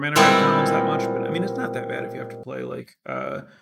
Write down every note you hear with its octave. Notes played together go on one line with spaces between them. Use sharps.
A#2 G3 G#3 B3 C4 E4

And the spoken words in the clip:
mana red commons that much, but I mean it's not that bad if you have to play like uh,